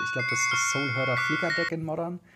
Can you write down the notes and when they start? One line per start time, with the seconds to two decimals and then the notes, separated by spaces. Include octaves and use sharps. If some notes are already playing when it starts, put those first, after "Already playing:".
Already playing: C#6 F#6
0.19 C7
0.29 C#7
0.40 C7
0.51 C#6 F6
1.17 D6 F#6 B6
1.50 A#6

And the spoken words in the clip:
Ich glaube, das, das Soul Herder Flicker Deck in Modern,